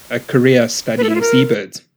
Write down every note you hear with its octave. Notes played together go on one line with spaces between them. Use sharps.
B4
A4
E4
F4
A#4